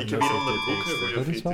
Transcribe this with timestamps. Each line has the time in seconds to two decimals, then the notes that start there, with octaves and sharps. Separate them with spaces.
0.21 A5 B5 C6 D6 G#6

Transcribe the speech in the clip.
Ik heb hier om de hoek een goede Dat is waar.